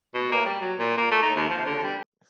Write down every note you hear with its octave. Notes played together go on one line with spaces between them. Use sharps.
B2
A#3
G3
F#3
A#2
A#3
A3
D#4
D#2
F3
D3
G3